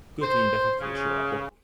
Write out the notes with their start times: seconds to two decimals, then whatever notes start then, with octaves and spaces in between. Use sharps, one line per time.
0.22 C5
0.80 C#3